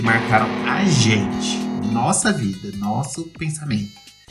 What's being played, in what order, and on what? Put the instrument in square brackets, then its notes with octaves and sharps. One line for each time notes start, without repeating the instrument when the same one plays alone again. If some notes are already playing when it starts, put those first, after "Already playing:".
[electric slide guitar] G#3 B3 F#4 A4 A#4